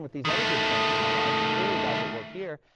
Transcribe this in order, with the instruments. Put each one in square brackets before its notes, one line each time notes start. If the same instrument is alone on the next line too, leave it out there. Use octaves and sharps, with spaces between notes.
[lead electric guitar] D#3 A3